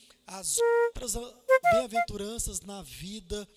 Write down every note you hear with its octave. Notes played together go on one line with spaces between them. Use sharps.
A#4
C5
F5
E5
F5